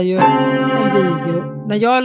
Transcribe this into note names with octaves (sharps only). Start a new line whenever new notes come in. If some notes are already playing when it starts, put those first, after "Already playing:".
D2 C#3 C4 A5